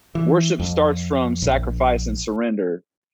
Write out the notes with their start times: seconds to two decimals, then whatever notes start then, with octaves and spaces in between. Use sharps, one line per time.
0.15 E3
0.60 F2
1.42 A#1